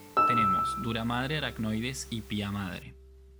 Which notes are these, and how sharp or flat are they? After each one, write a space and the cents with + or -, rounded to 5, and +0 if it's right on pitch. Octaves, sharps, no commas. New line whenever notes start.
E6 +0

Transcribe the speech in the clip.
Tenemos dura madre, aracnoides y pía madre.